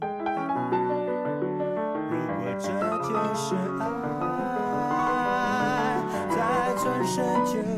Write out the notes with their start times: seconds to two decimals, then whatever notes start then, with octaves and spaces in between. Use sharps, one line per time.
0.02 G#3 G5
0.19 E4
0.26 G5
0.37 C#4
0.49 G#5
0.55 B2
0.72 F#3 A5
0.89 D4
1.07 B3
1.25 D3
1.42 F#3
1.60 D4
1.76 A3
1.95 D#3
2.11 E3
2.29 G2
2.46 G3
2.64 G2
2.82 F3 E6
2.92 D#6
2.99 C#3 D6
3.15 A3 D#6
3.34 C#3
3.51 F#3
3.69 C#4
3.86 A#3
4.04 D3
4.20 F3 D#6
4.38 C4
4.56 G#3
4.73 D3
4.91 D#3 C6
4.99 C#6
5.07 B3 C6
5.25 G3
5.43 G#2
5.60 D3
5.77 A3
5.96 F#3
6.14 G2
6.30 E3 B5
6.42 C#6
6.48 B3
6.54 C6
6.66 G3
6.77 C6
6.82 C3
7.00 F#3 A#5
7.17 D4
7.28 A#5
7.35 B3 B5